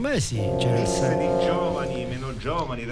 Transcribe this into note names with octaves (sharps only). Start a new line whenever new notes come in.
F#2 F3